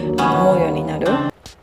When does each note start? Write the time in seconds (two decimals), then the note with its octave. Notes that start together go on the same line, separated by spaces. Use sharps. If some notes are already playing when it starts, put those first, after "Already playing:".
Already playing: D#2 D#3 F#3 A#3 D4
0.18 B3 C#4
0.47 D#2 D#3 G3
1.05 C#3 E3 C4 D4